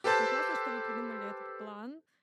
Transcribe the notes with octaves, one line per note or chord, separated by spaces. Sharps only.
G4 A4 B4 C5 A5